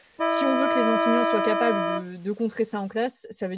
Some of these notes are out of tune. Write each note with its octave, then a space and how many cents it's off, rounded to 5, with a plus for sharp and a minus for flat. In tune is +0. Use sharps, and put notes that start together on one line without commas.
E4 +0 D#5 -40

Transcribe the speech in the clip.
si on veut que les enseignants soient capables de, contrer ça en classe, ça veut